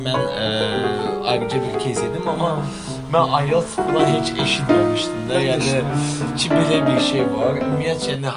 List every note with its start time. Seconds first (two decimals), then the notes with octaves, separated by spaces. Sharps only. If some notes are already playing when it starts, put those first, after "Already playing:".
Already playing: C#3
0.14 B1 B4 C#5
0.45 B1
0.61 A#4 C5
0.72 B2 G4
0.83 F#4 G#4
0.99 A4
1.05 G3 F#4 G#4
1.28 G4 A4
1.36 G3
1.41 A#4
1.51 G4 A4
1.66 A#1
1.74 F#4 G#4
1.96 C2 G#4 A#4
2.26 C2
2.57 C2
2.87 C3
3.18 C3
3.48 D2
3.78 C2 F#4
3.88 F4
3.99 E4 F#4
4.09 A#2
4.39 C2
4.69 F3 D#4 F4
4.99 F3
5.29 F3
5.60 D#2
5.90 D3
6.21 D#2
6.50 A#1 D4 E4
6.73 C#4 D#4
6.81 A#1
6.86 D#4
6.97 C4 D4
7.11 A#1
7.19 B3 C#4
7.41 F1 B3 C#4
7.61 C4
7.72 F1 B3
8.02 G3 B3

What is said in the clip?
mən ə, ayrıca bir kes idim, amma Aha. mən IELTS falan heç eşitməmişdim də. Yəni ki belə bir şey var. Ümumiyyətlə yəni